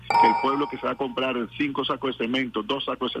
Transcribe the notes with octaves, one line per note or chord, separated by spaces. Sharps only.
G#5 A#5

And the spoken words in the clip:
que el pueblo que se va a comprar cinco sacos de cemento, dos sacos de